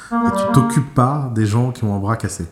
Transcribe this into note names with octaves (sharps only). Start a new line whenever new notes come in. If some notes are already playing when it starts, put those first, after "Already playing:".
A#3
A#3
G3
A#3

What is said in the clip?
et tu t'occupes pas des gens qui ont un bras cassé.